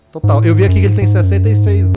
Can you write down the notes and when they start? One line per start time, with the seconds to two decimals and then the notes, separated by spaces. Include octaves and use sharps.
0.24 G#2
0.35 A2
0.52 G#2
0.68 F#2
0.85 G#2
1.02 G#2
1.23 F#2
1.45 G#2
1.67 F#2